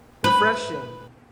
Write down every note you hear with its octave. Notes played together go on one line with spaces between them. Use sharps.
B4